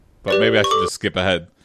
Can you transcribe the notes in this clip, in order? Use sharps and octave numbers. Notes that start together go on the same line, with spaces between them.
G4 B4 D5
C#6
A4 D6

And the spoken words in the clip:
But maybe I should just skip ahead.